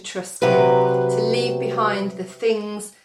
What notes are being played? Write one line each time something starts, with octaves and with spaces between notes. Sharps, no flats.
C3 F#3 G4 B4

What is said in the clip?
trust him, to leave behind the things